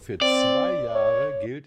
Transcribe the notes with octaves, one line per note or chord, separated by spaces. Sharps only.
C4 D5
C#5